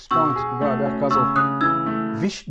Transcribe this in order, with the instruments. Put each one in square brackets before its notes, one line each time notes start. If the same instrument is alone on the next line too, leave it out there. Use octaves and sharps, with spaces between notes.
[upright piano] B2 [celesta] C#6 E6
[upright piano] G#4
A3
C#4
[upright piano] C#3 [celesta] C#6 E6
[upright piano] C#3 [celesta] D#6 F#6
[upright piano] E3 [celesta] E6 G#6
[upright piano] A3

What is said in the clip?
си спомняте, тогава бях казал виж